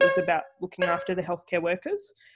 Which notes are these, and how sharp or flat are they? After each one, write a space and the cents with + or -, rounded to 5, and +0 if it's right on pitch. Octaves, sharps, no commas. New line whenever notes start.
C#5 -25
C#5 -15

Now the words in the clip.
was about looking after the healthcare workers.